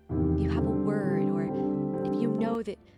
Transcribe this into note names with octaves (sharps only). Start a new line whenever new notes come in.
E2 C3 D#3
D3 G3 C4
D3 G3 C4
D3 G3 C4
D3 G3 C4
A3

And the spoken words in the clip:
you have a word, or if you know that